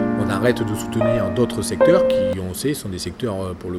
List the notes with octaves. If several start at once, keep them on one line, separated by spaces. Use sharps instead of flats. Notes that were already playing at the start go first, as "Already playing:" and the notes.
Already playing: A#2 G#3 D4 F4
D#5
D5
C5